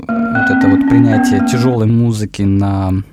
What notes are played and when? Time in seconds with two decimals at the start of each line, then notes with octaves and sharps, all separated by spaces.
0.09 A#3
0.35 C4
0.61 C#4
0.88 C#4
1.13 B3
1.40 A#3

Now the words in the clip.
вот это вот принятие тяжелой музыки на